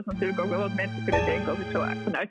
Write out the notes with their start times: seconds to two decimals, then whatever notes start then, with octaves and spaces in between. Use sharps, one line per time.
0.11 A2 F#3 G5
1.12 E2 A#3 G#4 D5 A5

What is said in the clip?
is natuurlijk ook wel wat mensen kunnen denken als ik zo vanuit